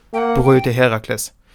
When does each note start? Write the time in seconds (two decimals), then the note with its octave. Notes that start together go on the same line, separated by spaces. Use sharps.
0.13 A#3 G5
0.18 F#5
0.43 G5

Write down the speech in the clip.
brüllte Herakles.